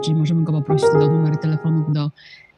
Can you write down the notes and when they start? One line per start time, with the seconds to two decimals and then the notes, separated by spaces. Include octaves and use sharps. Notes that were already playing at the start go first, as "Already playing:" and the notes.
Already playing: G#4
0.70 G4
0.82 A#4
0.95 G#4